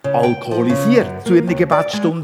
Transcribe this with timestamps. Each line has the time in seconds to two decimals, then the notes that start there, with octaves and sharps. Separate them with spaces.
0.04 C#3
0.23 G5
0.51 F3
0.70 C#3
1.01 F#2
1.26 A#3
1.47 D#2
1.72 D5
1.93 G#3